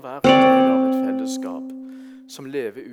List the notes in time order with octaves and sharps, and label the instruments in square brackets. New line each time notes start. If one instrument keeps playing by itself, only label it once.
[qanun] C4 C#5 D5